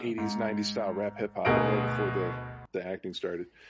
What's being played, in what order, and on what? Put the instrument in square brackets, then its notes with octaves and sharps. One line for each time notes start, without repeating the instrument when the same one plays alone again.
[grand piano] G#2
D2 B2 G#4 A#4 D#5 D7